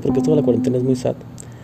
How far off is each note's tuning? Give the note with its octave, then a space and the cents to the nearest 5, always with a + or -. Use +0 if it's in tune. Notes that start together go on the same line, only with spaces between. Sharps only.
B3 +45